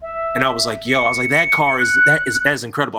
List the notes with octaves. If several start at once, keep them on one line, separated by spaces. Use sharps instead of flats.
E5
C#7
F#6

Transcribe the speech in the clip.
And I was like, yo, I was like, that car is that is is incredible.